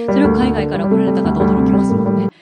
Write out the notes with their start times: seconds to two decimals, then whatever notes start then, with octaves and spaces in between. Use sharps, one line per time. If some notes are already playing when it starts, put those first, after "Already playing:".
Already playing: A#3
0.08 G3
0.24 D2
0.41 D2
0.57 D3
0.74 G3
0.84 G3
0.90 C3 A3
1.07 G3
1.24 D2
1.40 D2 G3
1.56 C3
1.73 G3
1.89 A2 A#3
2.06 G3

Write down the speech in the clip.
それを海外から来られた方驚きますものね。